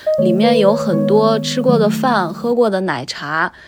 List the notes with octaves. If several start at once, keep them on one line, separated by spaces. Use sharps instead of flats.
D#5
D#3 A3 C#5
B4
C#5
D#3 G#3 B3 C#5
D#3 F#3 A3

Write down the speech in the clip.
里面有很多吃过的饭、喝过的奶茶、